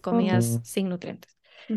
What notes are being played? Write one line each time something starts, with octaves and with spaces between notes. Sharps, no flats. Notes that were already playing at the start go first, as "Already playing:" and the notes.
A#3
G#3
A#2